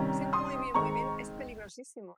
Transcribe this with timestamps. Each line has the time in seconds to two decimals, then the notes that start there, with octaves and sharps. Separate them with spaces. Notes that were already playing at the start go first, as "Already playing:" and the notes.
Already playing: C3 D#3 G3 C#4 A#5
0.33 C6 D#6
0.74 D#3 G#3 C4 A#5 C#6